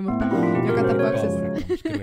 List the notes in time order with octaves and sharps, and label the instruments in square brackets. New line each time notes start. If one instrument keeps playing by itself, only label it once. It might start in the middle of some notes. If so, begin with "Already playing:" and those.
[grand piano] A2 [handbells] B3
[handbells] C4
[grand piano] F3 A#3 D4 G4 [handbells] E4
[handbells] F4
[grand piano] B2 [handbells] G4
[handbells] A#4
[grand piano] G#3 C#4 F#4
[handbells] C5
[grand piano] C#3 [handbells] C#5
[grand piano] F3 G#3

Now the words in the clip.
mutta With joka tapauksessa.